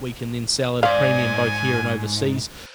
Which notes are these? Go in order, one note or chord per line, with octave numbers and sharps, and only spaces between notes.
G#2 C5 D5 F5 G#5